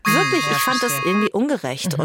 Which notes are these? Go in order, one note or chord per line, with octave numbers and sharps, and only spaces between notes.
C#6 D#6 G#6 A#6 C7 D#7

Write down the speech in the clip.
Ja, wirklich. Hm, ja, ich fand verstehe. das irgendwie ungerecht mhm.